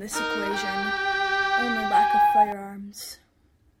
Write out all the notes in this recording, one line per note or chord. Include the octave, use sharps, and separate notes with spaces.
D#4 A#4
G4 G5
G#5